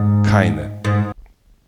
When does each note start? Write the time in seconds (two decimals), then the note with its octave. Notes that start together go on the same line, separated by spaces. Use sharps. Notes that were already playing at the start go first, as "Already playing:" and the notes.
Already playing: G#2
0.85 G#2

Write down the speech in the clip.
Keine.